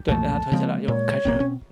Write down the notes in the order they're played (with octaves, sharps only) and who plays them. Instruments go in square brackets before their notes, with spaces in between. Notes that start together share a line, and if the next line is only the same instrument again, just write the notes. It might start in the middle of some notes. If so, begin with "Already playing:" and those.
[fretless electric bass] B1 F2 A3 [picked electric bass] A#2 E3 A#3 [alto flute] A5
[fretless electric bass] C#3 F3 C4 [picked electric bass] G#3 A#3
[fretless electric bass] A#2 [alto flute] C#5
[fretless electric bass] D1 A1 A#3 [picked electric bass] B2 C4
[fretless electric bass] C#4